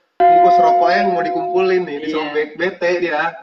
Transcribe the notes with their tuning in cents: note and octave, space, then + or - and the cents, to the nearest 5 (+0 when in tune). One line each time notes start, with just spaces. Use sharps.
F#4 -15 F5 +0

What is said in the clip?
bungkus rokoknya yang mau dikumpulin nih Iya. disobek bete dia.